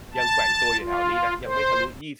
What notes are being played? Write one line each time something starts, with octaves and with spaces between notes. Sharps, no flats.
A5
F4
C5